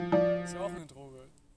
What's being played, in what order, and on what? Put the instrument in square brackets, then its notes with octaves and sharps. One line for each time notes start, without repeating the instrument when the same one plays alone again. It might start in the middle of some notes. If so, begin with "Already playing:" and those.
Already playing: [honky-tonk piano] F3
[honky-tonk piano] F3 [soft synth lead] D5